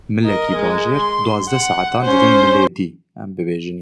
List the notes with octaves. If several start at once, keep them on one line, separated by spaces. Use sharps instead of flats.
A#4 D#5
G#3
C6
F#5
C#4 C5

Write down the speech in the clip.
ملەکی باژێر دوازدە ساعتان ددن ملێدی ئەم ببێژن.